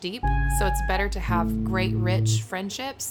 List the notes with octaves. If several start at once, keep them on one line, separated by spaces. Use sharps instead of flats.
G#1 C#3 G#5
A2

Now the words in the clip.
deep. So it's better to have great, rich friendships